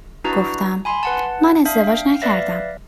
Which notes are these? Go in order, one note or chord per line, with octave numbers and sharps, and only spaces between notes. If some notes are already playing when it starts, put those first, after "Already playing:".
D4 E4 F#4 B4 A#5
G#5 B5 C6
B4 F#5 A5
D4 E5 F5
F5 G5
B4 D5 E5 F5 A#6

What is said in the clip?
گفتم من ازدواج نکردم.